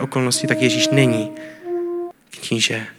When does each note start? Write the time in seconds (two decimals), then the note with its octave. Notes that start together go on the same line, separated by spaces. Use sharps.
0.32 D#4
1.62 F4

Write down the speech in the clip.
okolnosti, tak Ježíš není kníže